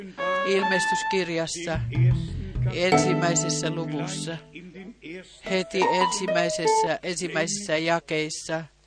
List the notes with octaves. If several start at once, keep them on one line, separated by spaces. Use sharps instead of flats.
C#5
A5
A#2
B2
E3
F1
B2
D#3 B3 D4 A4 E5 F#5
E5
A#5
B5
D#5
A4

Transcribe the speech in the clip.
ilmestyskirjassa ensimmäisessä luvussa, heti ensimmäisessä, ensimmäisissä jakeissa,